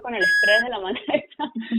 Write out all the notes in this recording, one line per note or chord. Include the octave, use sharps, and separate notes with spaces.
G#6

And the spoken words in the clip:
con el estrés de la maleta,